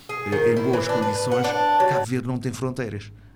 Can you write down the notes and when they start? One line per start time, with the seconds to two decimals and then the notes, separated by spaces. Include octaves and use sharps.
0.09 G#4
0.32 D#3
0.57 E4
0.73 E3
0.89 D4
1.02 B4
1.31 F#5
1.44 D4
1.80 F#3